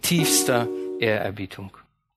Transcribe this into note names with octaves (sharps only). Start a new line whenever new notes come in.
D4 F#4 A#4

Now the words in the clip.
tiefster Ehrerbietung.